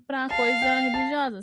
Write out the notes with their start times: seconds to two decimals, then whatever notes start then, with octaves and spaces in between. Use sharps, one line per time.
0.31 F5 A5
0.62 G5
0.94 A5